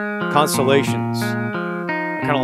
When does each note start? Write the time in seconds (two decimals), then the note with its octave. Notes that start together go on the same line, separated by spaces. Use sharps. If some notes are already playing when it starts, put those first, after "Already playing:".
Already playing: G#3
0.21 F3
0.54 A#2
0.87 A#2
1.22 G#3
1.54 F3
1.89 D#4
2.22 C3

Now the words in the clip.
consolations. I kind of